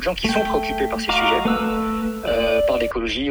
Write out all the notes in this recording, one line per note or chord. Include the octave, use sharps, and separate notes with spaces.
A3 G5
F#4 D#5 F5 A#5 D6
A3 B4 E6 F#6
D5